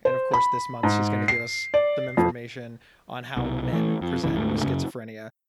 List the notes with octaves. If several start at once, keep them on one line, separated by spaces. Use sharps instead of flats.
C5
B5
G#2
C7
D5
F2
C2 B2
E3 A3
F2
G1 C2 C#3 E3
D2 G#2 A3
F#2 C#3